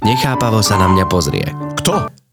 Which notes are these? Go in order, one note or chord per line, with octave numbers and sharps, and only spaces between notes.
C3 A5
D4 B5
G3 D6
C6
B5
C6
D2
D3
D4
A3 D6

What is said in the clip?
Nechápavo sa na mňa pozrie. Kto?